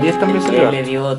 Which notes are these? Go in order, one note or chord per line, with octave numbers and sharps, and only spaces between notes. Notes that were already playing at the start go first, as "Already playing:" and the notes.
Already playing: C4 G#4
C#4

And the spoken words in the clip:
10 también El salió. que le dio